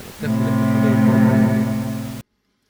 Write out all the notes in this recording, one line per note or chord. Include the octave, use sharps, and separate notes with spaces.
A2 C3